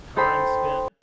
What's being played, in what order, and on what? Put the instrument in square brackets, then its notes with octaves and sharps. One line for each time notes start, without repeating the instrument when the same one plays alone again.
[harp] D#4 A4 C5 G5 B5 C6